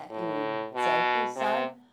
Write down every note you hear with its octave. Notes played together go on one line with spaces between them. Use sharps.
A2
B2
C3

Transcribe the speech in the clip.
im Zeichensaal